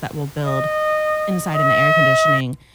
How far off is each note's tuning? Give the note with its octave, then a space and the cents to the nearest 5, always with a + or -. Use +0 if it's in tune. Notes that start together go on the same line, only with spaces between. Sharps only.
D#5 -20
D#5 +45